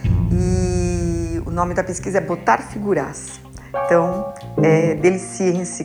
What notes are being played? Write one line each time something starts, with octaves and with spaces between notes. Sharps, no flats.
E1 A1 F2
C#5 F5 G5 G#5 C#6 D6
D3 D#3 G#3 C5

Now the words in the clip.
E o nome da pesquisa é Botar Figuras. Então, é, deliciem-se